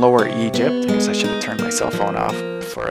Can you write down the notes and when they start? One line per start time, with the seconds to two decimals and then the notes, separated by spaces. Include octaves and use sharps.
0.18 C3
0.54 B3
0.88 G#3
1.24 D#4
1.59 A#3
1.93 F3
2.29 A#3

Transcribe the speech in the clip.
lower Egypt. I guess I should have turned my cell phone off before